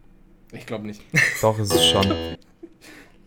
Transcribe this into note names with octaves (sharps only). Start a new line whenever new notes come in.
E2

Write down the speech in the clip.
Ich glaube nicht. doch ist es schon.